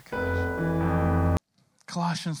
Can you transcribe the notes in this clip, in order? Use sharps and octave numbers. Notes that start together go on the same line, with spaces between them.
F1 B4
F1
E3
F2
F1